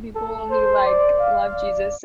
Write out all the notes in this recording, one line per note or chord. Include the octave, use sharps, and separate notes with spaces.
A4
C5
D5
F5
D5